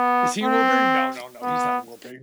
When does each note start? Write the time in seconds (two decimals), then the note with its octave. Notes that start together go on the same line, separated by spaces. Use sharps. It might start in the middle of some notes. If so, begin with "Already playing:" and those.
Already playing: B3
0.44 C4
1.43 B3